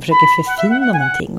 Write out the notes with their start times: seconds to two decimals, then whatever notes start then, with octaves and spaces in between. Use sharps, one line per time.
0.11 B5
0.47 F#5
0.58 E5
0.70 F#5
0.81 F#5
0.93 G#5
0.99 F#5